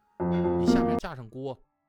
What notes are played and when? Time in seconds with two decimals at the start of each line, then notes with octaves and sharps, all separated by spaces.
0.20 F2
0.44 F2
0.68 A#3